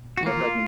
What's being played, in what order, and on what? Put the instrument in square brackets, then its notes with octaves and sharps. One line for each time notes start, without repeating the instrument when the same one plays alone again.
[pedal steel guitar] F#4
[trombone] A#3 [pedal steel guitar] F4